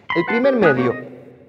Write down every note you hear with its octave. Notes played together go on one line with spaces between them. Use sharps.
B5 C6
B4 F#5 A5 C6
G4
A3 D4 G#5 D#6 F#6
A#3 F#4 G4 C#5
D#5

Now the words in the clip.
El primer medio